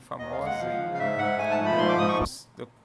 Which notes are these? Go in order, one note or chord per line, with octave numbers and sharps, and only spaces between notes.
D#2 D#5
F5
G#3
F#5
F3 F5
C#3
F5
G#2 E5
G#2 F#5
A3 G#5
A5
F3
B5
G#2 C6
D6
G#2 D#6
C#6